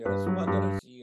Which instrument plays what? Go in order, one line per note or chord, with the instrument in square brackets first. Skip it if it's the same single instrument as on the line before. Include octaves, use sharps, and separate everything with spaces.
[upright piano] G2 B4
F#3
G2